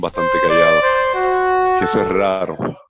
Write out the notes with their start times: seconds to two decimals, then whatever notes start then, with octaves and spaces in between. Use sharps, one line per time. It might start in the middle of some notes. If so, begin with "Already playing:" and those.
0.16 C5
0.49 D5
0.82 C5
1.15 F#4
1.81 A4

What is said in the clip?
bastante callados. Que eso es raro.